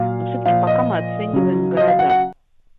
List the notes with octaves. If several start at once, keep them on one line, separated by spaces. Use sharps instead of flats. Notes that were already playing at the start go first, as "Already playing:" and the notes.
Already playing: A#2 F#3 F5
A#2 F3 F5
D#5
C#3 F#3
D#5
F5
F#5
F#5